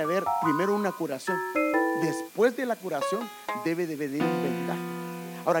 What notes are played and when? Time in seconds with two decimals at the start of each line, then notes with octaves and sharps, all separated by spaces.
0.05 D6
0.26 F5 F#5 G#5 A#5 E6
0.43 B5 C6 D#6 F#6
1.27 F#4 A#5 E6 G#6 A6
1.55 D#4 C5 D5 E6 C7 D#7
1.73 E4 A4 B4 G5 B5 A6
3.01 C#5
3.21 G#4
3.48 G#3
4.20 F3 B3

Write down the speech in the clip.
haber primero una curación. después de la curación debe de venir un vendaje. Ahora,